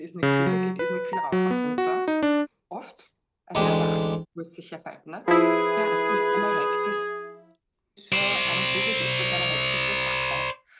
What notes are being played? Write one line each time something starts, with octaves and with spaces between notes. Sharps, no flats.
C#3
F#3
B4
A#5
F#3
B3
F#4
D#4
D4
A1 D2 G#3 D4 G4
F3 E4 G#4 B4
C5 D5